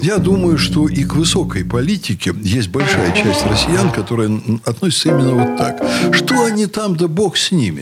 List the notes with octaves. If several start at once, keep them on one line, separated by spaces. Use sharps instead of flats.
A#1 F#2
G3
F#2
G#3
D4
C#2
B1
A#2
B3 F4 C5
B3 G#4 F#5 D7
F5
B1 B2 D4 C5
D3 F3
G#5 F#6 B6